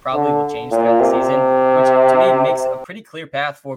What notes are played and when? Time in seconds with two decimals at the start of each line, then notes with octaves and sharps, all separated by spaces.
0.14 D3
0.71 A#2
1.00 C3